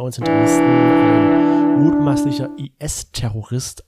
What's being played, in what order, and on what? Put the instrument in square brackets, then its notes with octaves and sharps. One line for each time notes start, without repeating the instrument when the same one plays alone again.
[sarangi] E3 [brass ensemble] D4